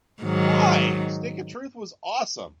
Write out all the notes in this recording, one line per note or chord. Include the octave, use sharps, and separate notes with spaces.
G#2 D#3 F#3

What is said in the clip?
Why? Stick of Truth was awesome.